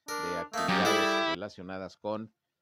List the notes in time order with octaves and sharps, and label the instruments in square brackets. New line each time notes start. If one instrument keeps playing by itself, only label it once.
[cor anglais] D4 [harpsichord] A#4
[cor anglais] A3 [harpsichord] A#3 D#4
[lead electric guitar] F#2 [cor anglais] G4
[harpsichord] G3 G#4 A4 [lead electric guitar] E4